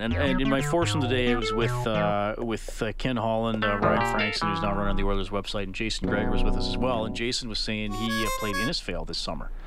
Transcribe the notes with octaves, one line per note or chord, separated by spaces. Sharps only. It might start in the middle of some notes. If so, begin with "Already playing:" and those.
F2
F#3
A3
D3
G#2
B3
A4
B2
E3
A3
G#1 D2 F3
A#2 G4
A4 A#4 F5
E3
F#2 B2
F#4
C#5
C5
C5
C#5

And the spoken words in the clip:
And and in my foursome today, I was with uh, with uh, Ken Holland, uh, Ryan Frankson, who's now running the Oilers website, and Jason Gregor was with us as well. And Jason was saying he uh, played Innisfail this summer.